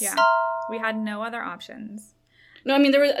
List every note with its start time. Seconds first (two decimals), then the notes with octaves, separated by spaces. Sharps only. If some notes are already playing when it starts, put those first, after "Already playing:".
0.17 E5 A#5 C6 F6